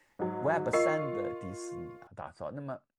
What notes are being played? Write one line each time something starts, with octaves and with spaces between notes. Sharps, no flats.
G#2 F#3
F4 A#4 D#5 C#6 C7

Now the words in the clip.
Web 三的迪士尼啊打造，那么